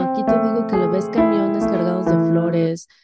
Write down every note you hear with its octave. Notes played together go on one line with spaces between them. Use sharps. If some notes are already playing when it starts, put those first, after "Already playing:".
Already playing: C4
A3
G#4
E4
A3
E3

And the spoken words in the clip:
aquí te digo que lo ves camiones cargados de flores,